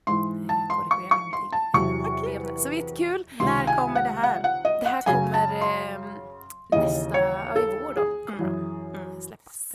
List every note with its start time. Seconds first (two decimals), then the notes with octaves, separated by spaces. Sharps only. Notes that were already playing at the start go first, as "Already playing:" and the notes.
0.07 G#2 E3 C6
0.49 A5
0.70 C6
0.91 C#6
1.11 C#6
1.33 C6
1.52 A5
1.74 E2 C3 F#3 C#6
3.40 C#2 C3 D#3 C6
3.67 G#5
3.95 F#5
4.23 F#5
4.44 F#5
4.65 D#5
4.85 F#5
5.06 F#2 C#3 F#3 G#5
5.34 A5
5.61 C6
6.72 D#2 C#3 E3 D#5
7.14 C#5
7.56 A4
7.97 G#4
8.39 F#2 E3